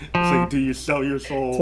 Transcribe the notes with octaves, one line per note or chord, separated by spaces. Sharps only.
F3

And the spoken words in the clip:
it's like, do you sell your soul?